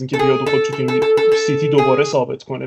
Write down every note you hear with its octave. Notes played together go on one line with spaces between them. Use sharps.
A4
G#4
A4
A4
A4
A4
A4
A4
G#4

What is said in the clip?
اینکه بیاد و خودشو تو این سیتی دوباره ثابت کنه.